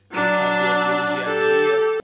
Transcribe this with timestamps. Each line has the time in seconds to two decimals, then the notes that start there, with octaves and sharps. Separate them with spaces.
0.12 F#3 D4
1.25 G4 A4